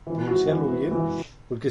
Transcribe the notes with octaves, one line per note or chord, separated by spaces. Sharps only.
E3
F#4
E3
B3
E3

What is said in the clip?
pronunciarlo bien, porque